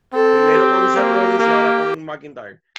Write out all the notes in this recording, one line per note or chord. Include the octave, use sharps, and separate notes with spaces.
C4 A4
G4
A#3
A#3